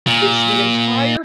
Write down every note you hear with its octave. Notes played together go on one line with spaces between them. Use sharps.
A#2